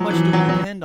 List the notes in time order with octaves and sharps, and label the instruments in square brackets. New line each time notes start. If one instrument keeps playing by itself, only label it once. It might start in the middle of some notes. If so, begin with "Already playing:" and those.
Already playing: [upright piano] F3 F#3
E3
F#3
F#3